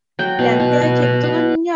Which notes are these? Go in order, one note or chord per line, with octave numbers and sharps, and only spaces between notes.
F#3 G5
B2
B2
B2
B2
B2